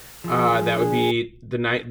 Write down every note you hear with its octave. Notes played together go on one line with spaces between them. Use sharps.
F3 G#4
F3
D4 G#4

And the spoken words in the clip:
Uh, that would be the night.